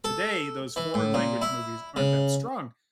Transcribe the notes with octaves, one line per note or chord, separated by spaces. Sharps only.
A4
E3
A2
A#2
E4
C#3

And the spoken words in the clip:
Today, those foreign language movies aren't that strong,